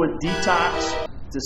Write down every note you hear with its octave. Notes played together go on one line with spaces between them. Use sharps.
G4 A#4 E5 B5 F#6 G#6
E4 G4 A#4 B4 D#5 E5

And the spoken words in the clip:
a detox to